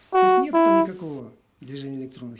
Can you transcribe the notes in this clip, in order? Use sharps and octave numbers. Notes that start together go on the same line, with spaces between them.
F#4
E4